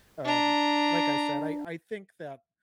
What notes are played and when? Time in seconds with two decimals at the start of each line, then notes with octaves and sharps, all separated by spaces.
0.24 D4 A#5